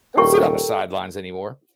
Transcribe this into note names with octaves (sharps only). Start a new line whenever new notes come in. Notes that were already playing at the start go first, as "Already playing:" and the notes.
D#1 G4 A4 A#4 G5 C#6